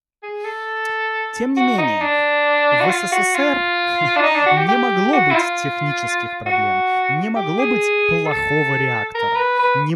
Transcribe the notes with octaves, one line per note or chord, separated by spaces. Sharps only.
G#4
A4
F#4
D#4
D4
F#4
F4
F#4
F4
D4
D#4
D4
F#4
G4
G4
F#4
E4
F4
F#4
G4
G#4
A4
A#4
B4
B4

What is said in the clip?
Тем не менее, в СССР не могло быть технических проблем, не могло быть плохого реактора, не